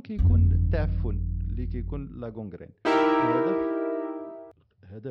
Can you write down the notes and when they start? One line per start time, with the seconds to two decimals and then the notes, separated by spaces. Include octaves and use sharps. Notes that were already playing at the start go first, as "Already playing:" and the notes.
0.19 G1 F2
2.85 D#4 E4 G4 A#4 E5